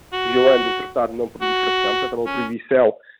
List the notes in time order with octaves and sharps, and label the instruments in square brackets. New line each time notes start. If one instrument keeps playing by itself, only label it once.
[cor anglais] F#4
F#4
C#4